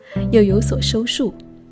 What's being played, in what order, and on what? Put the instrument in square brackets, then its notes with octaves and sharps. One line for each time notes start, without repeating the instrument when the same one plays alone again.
[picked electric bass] B1 G3
C#2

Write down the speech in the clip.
又有所收束，